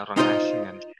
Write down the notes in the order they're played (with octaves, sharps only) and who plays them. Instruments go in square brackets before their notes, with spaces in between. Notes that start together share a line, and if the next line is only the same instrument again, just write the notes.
[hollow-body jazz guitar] D#4 F4 C5 D5 D#5